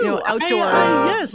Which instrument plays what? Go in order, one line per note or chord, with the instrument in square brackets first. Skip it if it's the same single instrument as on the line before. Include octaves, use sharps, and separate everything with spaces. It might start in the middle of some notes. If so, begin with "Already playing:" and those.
[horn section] A#2 G3 C4 G4 A#4